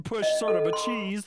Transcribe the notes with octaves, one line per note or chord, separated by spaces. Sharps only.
D#5
A4
C6